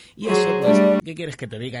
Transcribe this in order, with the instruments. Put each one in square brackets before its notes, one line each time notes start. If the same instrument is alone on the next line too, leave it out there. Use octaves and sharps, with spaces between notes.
[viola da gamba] F#3 G#4 C5
[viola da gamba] G3 A3 D4 [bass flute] D5